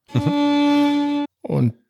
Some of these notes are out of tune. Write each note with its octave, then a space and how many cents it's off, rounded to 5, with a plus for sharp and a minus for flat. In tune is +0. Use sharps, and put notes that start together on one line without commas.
D4 -25